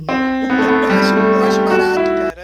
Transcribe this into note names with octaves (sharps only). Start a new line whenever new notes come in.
C4
B3
A3
B3
G3
A3
G4
F#4
E4